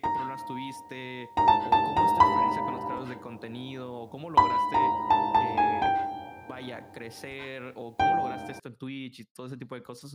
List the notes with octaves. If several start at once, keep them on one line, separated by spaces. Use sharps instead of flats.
A#5
A#5
A5
A5
A#5
B5
B5
A#5
A5
A5
G#5
G5
G5